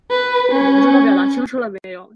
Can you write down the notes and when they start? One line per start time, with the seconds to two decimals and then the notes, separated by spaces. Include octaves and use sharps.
0.10 B4
0.52 C#4